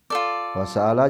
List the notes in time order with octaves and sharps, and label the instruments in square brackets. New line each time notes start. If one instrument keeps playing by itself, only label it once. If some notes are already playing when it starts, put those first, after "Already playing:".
[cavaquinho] F4 A4 D5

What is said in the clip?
Wasala